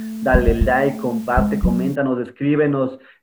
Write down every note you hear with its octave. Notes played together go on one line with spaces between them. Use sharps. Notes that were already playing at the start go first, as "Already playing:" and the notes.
Already playing: A3
A3
B3
A3
G#3
F#3